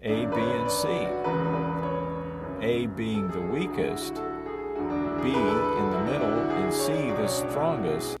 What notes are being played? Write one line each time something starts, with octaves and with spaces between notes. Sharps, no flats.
G#1 F#2 D3 D5
B4
C#5
D5
F#4
F#4
E1 E2 C#3 B4
B4
C#5
G#1 F#2 C#3 F#3
A4
G#4
F#4
D2 D3 F#3 G#4
F#4
E4
F#4
A4
G#4
E1 D2 D3 F#3 F#4
D4
E4
G#4
B4
A4
F#4
D2 D3 F#3 E4
D4
E4
F#4
G#4
C#5
D5
C#2 B2 F#3 D5
C#5
D4
E4
F#4
G#4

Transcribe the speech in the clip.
A, B, and C. A being the weakest, B in the middle, and C the strongest.